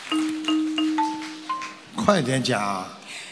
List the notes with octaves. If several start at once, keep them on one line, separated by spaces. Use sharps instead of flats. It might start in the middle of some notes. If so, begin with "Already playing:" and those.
D#4
D#4
D#4
A5
C6